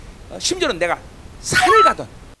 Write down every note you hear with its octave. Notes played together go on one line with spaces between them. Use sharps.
F#6
F#5
C#6
E6